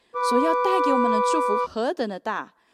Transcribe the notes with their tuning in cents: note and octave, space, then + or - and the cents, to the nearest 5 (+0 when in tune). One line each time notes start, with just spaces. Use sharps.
B4 +0 D6 +0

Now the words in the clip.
所要带给我们的祝福何等的大。